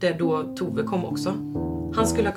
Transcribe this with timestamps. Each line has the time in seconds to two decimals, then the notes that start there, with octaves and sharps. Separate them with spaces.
0.22 C4
0.66 A2
1.10 D3
1.55 E2
1.99 E2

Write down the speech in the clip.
det då Tove kom också. Han skulle ha